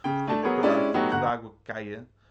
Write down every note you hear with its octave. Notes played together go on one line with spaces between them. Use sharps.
C#3 G5
A3 D4 A5
F#3 B3 G#4 A#4 C#5
G#3 C#4 D4 E4 G4 D5
F#3 A3 B3 D#4 F#4 G4
G1 F#4 F#5 A#5 F#6